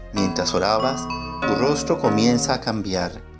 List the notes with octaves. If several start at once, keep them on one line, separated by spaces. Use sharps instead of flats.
E3 B3 B5
D#6
E3 B3 C#6
B5
D#3 A#3 C#4 C#5
D#3 A#3 C#4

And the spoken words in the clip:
Mientras orabas, tu rostro comienza a cambiar.